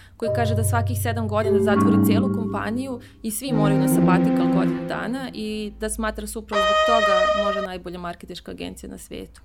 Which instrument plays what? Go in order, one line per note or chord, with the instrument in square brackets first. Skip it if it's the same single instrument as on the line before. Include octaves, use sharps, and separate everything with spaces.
[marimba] G2 B2 D#5
A3 G4
G#2 G3 C#4 D#4 C#6 F6
[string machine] D#3 A#4 [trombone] C4
[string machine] E3 F3
[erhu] D#5